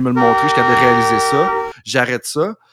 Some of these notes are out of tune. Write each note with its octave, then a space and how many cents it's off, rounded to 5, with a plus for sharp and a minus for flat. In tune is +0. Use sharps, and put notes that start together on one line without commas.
G4 -30 A#4 -20